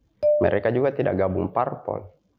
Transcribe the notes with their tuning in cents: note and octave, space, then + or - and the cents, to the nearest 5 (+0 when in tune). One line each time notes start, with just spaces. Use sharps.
D5 +25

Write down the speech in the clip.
mereka juga tidak gabung parpol.